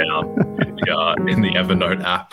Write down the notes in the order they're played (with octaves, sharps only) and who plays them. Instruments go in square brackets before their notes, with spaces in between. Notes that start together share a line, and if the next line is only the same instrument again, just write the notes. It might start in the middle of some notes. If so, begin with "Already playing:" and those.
Already playing: [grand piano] D#3 [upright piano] G#3 B3
[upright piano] G#3
G#3
G#4
G#3
[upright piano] D#3 [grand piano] F#3
[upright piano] D#3
G#3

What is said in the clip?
uh, in the Evernote app.